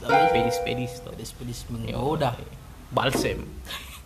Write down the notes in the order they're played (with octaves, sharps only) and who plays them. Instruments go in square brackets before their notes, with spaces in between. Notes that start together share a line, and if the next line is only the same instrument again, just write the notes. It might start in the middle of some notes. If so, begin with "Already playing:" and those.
[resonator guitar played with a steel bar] A#4 B4 F5 G5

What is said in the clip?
Pedis pedis tuh pedis pedis menggoda balsem.